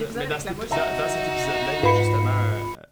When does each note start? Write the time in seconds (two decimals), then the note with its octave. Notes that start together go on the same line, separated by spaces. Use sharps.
0.71 D#4 F#4 E5 A#5
1.83 G#2 F4 B4 B5 C#7